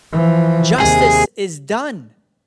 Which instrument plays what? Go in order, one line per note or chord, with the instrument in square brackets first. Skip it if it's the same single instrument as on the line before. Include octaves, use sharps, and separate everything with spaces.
[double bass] E3 F3
[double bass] D#2 C3 [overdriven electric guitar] G#4